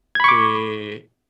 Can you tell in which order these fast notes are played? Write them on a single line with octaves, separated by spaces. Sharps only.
G#6 B5 C#6 D6